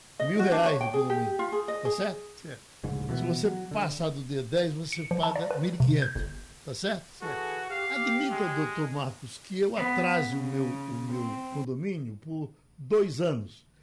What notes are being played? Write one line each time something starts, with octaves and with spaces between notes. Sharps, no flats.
D#5
F#4
D4
C#5
G5
G#4
G4
F4
G#4
D#5
G#4
D1 A#1 G#2 C#3
B2 E3 G3 B3
F#3
D3
C#7
F3
A5
D5
B4
C3
G6
G1
E3 F#4 G#4 A4
G4 F5
G#3
B3
C#3
C4